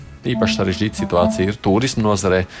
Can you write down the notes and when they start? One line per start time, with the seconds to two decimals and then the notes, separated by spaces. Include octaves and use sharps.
0.33 A3
0.98 G3
1.21 A3